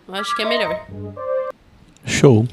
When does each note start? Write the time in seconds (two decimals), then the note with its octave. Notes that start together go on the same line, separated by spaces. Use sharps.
0.16 D6 F6 G#6 B6
0.44 D#5 E5 A#5 C6 A#6 C#7
0.88 G2 G#3
1.16 C5 D5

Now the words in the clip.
Eu acho que é melhor. Show.